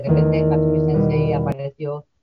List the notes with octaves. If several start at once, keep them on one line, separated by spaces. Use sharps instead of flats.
E2 D#3 A3
B2 G3 B3